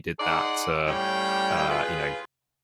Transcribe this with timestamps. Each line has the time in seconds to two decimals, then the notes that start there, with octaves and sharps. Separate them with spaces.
0.19 D#4 G#4 D5 F#5 C6
0.87 A2 G3 C#4 F5 G5
1.70 F4 G#4 B4